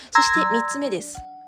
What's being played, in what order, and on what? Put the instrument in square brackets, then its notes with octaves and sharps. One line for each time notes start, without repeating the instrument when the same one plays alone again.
[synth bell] A#5 C6 E6 G#6 A#6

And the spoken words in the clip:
そして3つ目です。